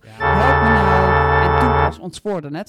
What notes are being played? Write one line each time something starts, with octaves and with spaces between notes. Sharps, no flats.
D#2 C#3 A4 A6